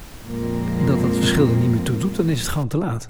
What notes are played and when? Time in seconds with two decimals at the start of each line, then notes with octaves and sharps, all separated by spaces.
0.22 F2 A#2 F3 G#3 A#3 C4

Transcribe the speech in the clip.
dat dat verschil er niet meer toe doet, dan is het gewoon te laat.